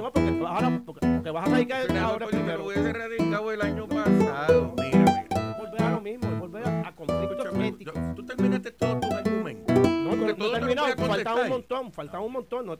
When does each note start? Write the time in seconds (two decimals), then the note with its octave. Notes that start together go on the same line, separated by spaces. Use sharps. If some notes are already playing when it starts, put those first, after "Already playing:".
0.16 E2 E4
0.59 E3 B3
1.02 E2 B3
1.45 E3 B3 D4
1.89 E2 E4
2.32 E3 A3 D4
2.75 E2 D4
3.19 E3 A3 E4
3.62 E2 D4
3.91 D4
4.05 E3 G3 B3
4.20 A4
4.49 E2 B4
4.78 E5
4.92 E3 G3 B3
5.07 G5
5.31 G5
5.35 A2 E5
5.79 E3 A3
6.22 A2
6.65 E3 A3
7.09 E2 D5
7.52 B2 G3
7.95 E2
8.38 B2 G3
8.82 B2 E5
9.02 G5
9.11 E5
9.25 A3
9.68 B2 E4
9.76 G4
9.84 E4
10.12 A3
10.55 E2
10.98 E3 A3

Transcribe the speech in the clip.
no, porque, te vas ahora, porque, porque vas a radicar senador ahora por primero. lo hubiese radicado el año No, pasado. favor, no. Mira, mira. Es volver a lo mismo, es volver a, a conflictos éticos. Yo- Tú terminaste todos tus argumentos. No, no, Porque no terminado, a faltaba un montón, faltaba un montón, no he En